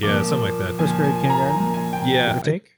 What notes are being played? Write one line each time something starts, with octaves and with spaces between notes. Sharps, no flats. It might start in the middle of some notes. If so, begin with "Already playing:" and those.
A#2 F3 A#3 D6
A#2 F3 A#3 G#5
G#5
G#5
A#5
A#2 F3 A#3
G#5
G5
G5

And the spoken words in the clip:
Yeah, something like that. first grade kindergarten Yeah. take